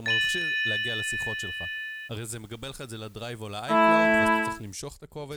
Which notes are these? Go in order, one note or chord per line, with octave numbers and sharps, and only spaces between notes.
A6 D#7 F#7
A3 E4